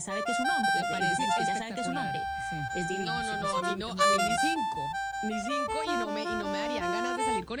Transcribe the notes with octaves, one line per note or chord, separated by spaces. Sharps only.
D5
F5
G5
G5
F5
G5
A5
F5
G5
F5
G5
G5
G5
D5
C5
F4
D5
F5
F5
G5
A5
A5
G5
G5
F5
F5
D5
A4
F4
D4
F4
D4
F4
A4